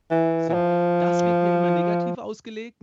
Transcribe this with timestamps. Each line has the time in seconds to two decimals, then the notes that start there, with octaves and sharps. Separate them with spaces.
0.11 E3
0.49 E3
0.54 F3